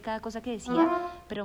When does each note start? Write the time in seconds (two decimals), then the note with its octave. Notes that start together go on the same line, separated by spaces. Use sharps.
0.67 B3
0.75 E4
0.84 F4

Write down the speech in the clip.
cada cosa que decía, pero